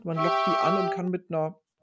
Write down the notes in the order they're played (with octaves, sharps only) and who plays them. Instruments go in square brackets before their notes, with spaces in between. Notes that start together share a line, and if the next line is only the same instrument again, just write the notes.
[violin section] G4 [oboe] E5 [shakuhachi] C#6